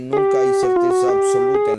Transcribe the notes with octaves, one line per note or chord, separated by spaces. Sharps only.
G#4
G4
F#4
F4
F#4
G4
G#4